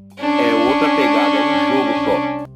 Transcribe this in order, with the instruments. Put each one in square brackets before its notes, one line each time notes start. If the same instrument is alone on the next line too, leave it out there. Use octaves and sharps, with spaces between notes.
[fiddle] C#4 D4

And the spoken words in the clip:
é outra pegada, é um jogo só.